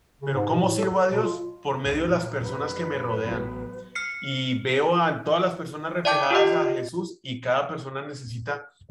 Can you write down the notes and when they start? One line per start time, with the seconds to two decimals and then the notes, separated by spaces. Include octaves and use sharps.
0.21 C#3
0.34 G#2
0.50 B2
0.61 A2
0.78 A4
0.95 F#3
1.11 B2
1.22 F4
1.85 C2 F#2 C3
2.11 A#2 F#3
2.41 F#2 C3 F#3 B4
3.26 A1 F#3 B3
3.95 F6 C7 C#7
6.05 D5 E5 G5 A5 D6 G6
6.31 F4 G4 D#5